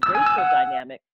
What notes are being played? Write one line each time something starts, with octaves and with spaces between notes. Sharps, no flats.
E6
G#5
E6
F#5